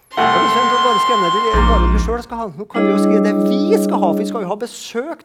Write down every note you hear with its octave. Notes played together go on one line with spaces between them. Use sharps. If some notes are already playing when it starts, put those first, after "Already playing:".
C2 A3 F#5 C6
A#1 G#2 A#3
G3 D4 E4 G#4 C#5 D#5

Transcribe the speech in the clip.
Ja, men Sven, du har bare skrevet ned de varene du sjøl skal ha. Nå kan vi jo skrive det vi skal ha, for vi skal jo ha besøk.